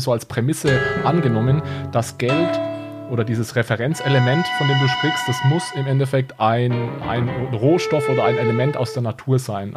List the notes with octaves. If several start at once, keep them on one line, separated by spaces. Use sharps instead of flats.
A#1 F#2 C#3 G4 G#4 E5
D#3 F#3 C4
F#2 C#3
A2 D3 E4 E5
F#5 B5
G3 D#4 F4 A#4
C#3
A#1 D#2 D4 E4 A#4
F#2 E3 F3
G1 C4 E4 C5
A4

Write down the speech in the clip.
so als Prämisse angenommen, dass Geld oder dieses Referenzelement, von dem du sprichst, das muss im Endeffekt ein, ein Rohstoff oder ein Element aus der Natur sein.